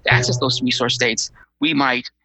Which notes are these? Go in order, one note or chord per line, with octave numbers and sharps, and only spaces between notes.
B2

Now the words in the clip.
To access those resource states, we might